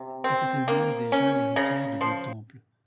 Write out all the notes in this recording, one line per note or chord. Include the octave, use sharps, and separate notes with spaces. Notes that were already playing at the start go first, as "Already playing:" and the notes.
Already playing: C3
C4
A#3
C#4
C#3 A#5
F3 C6